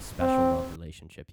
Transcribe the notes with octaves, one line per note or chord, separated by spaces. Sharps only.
C4